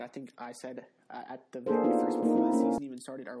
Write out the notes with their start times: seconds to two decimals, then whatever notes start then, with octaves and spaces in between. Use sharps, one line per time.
1.66 A#3 D4 G#4 A4 C5
1.84 B3 D4 D#4 F4 F#4
2.23 A#3 D#4
2.35 C4 D#4 E4
2.53 A#3 C#4